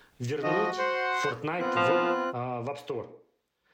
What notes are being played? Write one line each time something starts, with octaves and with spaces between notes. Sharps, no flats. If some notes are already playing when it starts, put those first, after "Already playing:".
F3 F#4 D#5
C5 F#5
B3 C4 F4 F#6
F3